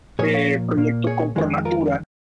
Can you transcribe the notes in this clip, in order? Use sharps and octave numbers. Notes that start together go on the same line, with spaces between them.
A#2 F3 A#3 G#4 C#5
C#5 F5
A#2 A#3
G#4 C#5
F2 D#3 G#3
F4 A#4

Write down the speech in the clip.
eh, proyecto con Pronatura,